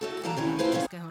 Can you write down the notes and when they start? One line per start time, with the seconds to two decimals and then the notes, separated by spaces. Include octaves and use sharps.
0.01 A3 F#4 A4
0.23 G3 A#3 D4 A5 A#5
0.37 D2 E3 C#4 G4
0.59 A#3 E4 F4 G4 B4 C5
0.72 E3 G3 C#4 D4 F4